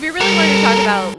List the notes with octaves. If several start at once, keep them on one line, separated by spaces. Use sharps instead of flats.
G3 A4 A#4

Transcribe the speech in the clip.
we really wanted to talk about